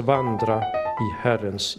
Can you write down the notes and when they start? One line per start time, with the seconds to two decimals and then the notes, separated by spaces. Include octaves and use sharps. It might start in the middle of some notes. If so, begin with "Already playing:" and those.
0.15 B5
0.27 G5
0.39 A5
0.50 G5
0.62 F#5
0.74 D#5
0.85 A5
0.97 B5